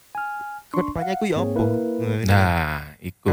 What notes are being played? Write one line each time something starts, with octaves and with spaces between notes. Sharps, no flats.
G#5 F6
D4 C6 C#6
F5 F#5
G#2 A#3 C4 G#4 C#5
A#3 E4 A#4 B4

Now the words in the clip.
ke depannya iku ya apa? Ngono. Nah, iku.